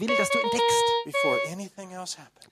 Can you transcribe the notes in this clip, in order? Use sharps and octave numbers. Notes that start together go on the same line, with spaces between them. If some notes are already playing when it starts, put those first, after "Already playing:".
C#5
C#5
A#4
A#4
C#5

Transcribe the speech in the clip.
will, dass du entdeckst, before anything else happens.